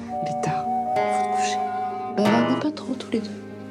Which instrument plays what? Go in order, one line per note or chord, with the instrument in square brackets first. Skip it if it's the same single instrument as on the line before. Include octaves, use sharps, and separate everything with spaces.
[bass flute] F#5
[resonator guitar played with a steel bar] G#3
A#2 E3 G#3